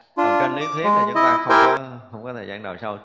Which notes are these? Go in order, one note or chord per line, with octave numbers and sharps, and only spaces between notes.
D4 F4
D6
G#3
E4 D#5
E4 G4 A#4 C5 G5 G#5